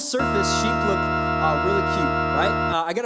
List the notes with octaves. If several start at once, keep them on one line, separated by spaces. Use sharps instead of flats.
D#2 A#3 F4 E5 F5 E6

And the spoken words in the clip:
surface, sheep look uh, really cute, right? Uh, I got